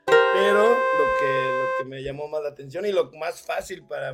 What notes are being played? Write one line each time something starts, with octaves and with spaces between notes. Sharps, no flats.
G4 A#4 C5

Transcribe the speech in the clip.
pero lo que, lo que me llamó más la atención y lo más fácil para